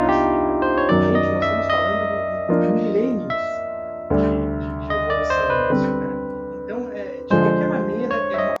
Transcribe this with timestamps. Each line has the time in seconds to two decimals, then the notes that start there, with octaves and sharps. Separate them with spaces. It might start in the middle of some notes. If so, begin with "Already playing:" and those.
Already playing: C2 B3 D4 D#4 F4
0.09 G4
0.62 C5
0.78 C#5
0.89 F#2 D#3 F#3 D5
1.15 D#5
1.42 E5
1.70 D#5
2.49 F3 A#3 D4 F4
3.30 E5
4.10 D2 D3 G3
4.90 D#5
5.10 D5
5.30 C5
5.50 B4
5.70 D3 G3 C4
7.30 D3 F3 G#3 C5
8.11 C#5
8.34 E5
8.38 D#5